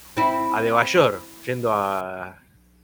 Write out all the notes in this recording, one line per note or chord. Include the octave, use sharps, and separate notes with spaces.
C4 E4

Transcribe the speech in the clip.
a De Bayor, yendo a,